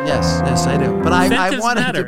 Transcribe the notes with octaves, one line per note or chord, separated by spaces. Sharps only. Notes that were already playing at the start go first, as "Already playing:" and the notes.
Already playing: C#3 C5
E2
F3
G3
F2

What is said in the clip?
Yes, yes, I do. But I, I wanted matter.